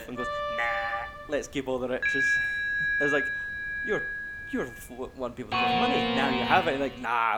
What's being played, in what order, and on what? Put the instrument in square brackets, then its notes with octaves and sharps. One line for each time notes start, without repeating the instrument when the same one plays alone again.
[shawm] D5
[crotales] G#6 D7
[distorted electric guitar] A#2 [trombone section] F3 A#3 B3 [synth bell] F#5 C#6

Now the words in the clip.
Yeah. and goes, "Nah, let's keep all the riches." it's like you're you're want people to give money. Now you have it. And like, nah,